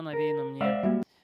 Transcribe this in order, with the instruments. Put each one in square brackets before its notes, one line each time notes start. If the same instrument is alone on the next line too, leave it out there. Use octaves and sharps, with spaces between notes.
[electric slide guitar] A#4
[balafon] G#3 C5 [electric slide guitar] D5 E5 F5
[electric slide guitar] G3 [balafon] A#3 F#4 E5